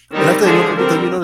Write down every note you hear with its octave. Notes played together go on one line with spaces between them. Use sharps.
D#3 G3 C4 D#4
D3 F3 G#3 D4 G#4
D3 G3 C4 A#4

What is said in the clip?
El arte de John Romita Jr.